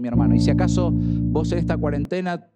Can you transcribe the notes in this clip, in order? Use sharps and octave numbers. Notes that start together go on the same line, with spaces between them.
C2 A#2 F3 A#3 D4